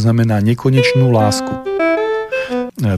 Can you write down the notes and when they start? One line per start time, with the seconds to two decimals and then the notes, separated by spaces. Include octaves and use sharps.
0.77 B4
1.20 C4
1.66 G4
1.80 E4
1.97 A4
2.32 C5
2.50 B3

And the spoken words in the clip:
znamená nekonečnú lásku. E,